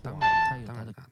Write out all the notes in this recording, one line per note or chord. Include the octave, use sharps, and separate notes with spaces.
A5